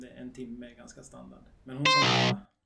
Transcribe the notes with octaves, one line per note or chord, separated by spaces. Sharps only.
C5
B1